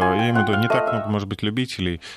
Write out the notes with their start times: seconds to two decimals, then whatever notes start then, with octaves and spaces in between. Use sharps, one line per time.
0.01 F4 G#5
0.19 G5
0.35 F4 F#5
0.53 F5
0.70 A3 D#5
0.87 E5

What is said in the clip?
я имею в виду, не так много, может быть, любителей